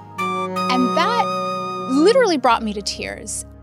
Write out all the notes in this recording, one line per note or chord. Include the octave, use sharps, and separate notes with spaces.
F#3 D6
D#6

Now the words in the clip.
And that literally brought me to tears.